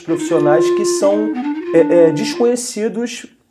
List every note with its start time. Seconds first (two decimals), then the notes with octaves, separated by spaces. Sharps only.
0.10 F4
0.19 D#4
0.28 F4
1.02 D4
1.10 D#4
1.34 B3
1.43 D4
1.54 D#4
1.62 F#4
1.65 F4
1.76 D4
2.34 F4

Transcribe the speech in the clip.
profissionais que são é, é, desconhecidos